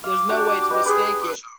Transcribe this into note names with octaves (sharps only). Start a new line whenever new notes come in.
F5 D6
D4 F#4 G4
G4 B4 D#5
G#4 B4